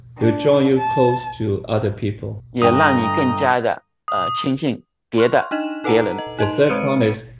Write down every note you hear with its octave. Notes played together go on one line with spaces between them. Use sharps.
D4
A5
G1 D#5 G5 A#5 D#6
D#6
C6 C#6 F6 F#6
D4 D#4 D#5 E7
D#4 A4 B4 F#5 A5 A#5
D#5
D#4 D#5 A5 C6
G#3 C4 B4 C5 C#7 D#7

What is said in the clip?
he will draw you close to other people. 也让你更加的呃亲近别的 别人。The third point is